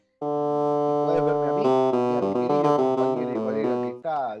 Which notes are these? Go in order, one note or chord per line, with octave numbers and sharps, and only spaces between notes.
D3
C3
B2
G2
B2
D3
D3
C3
C3
B2
A2
B2